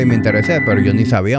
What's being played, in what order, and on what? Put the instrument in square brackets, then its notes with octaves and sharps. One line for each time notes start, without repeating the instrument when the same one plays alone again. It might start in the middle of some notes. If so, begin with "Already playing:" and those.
Already playing: [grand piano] G2 E3 G3 C4 E4 B6
A6
B6
B6
B6
B2 G3 C4 A6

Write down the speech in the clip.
y me interesé, pero yo ni sabía